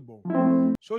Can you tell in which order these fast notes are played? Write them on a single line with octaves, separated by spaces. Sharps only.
F3 E4 C4 A3